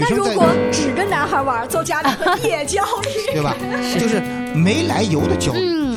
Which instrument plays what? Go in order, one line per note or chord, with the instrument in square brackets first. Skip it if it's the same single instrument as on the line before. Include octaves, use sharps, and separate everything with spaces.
[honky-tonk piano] G1 G#2 B3
[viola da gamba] B3
G2
F2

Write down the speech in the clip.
生在那如果只跟男孩玩，做家长的也焦虑。对吧？就是没来由的焦虑。